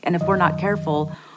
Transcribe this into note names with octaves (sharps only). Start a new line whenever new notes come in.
F#2 D#3 F#3 D#5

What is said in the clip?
And if we're not careful,